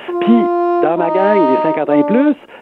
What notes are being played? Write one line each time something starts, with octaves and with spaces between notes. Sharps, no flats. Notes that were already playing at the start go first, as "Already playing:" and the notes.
F4
D#4
D4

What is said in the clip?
Puis, dans ma gang des 50 ans et plus,